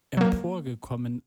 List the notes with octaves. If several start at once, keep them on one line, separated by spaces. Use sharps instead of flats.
F#3 A#3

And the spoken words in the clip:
emporgekommen,